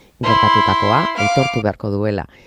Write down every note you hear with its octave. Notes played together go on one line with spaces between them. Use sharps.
E4 C6
F5 D6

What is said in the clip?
gertatutakoa, aitortu beharko duela